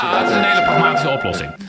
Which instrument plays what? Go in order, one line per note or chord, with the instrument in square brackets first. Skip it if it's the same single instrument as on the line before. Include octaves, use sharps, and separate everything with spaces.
[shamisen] F3 B3 C#4 [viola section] F5
[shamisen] G3 B3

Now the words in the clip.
Ja, het is een hele pragmatische oplossing.